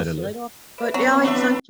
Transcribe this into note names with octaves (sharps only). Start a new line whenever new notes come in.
B4 D5 E5
F#3 B3 C4
D4 B4 E5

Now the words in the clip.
også heller. være opp for Ja, ikke sant.